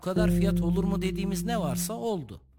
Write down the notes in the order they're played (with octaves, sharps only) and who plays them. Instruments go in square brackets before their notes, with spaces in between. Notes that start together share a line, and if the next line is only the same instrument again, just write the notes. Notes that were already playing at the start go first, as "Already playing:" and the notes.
[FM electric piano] G#1 F3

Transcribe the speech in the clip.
kadar fiyat olur mu dediğimiz ne varsa oldu.